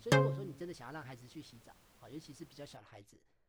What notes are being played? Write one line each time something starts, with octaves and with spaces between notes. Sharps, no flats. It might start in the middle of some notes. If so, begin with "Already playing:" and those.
C#3 C5